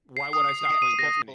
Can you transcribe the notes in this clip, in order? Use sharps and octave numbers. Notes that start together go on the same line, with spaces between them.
C7
D#6
C7
C7
D#7
A#6